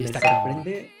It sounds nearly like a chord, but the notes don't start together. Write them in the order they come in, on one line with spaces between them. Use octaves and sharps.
D#5 G5 A5